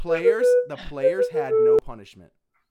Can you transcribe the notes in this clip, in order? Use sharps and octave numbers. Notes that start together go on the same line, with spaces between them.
B4
A#4
B4
C5
B4
A#4
A4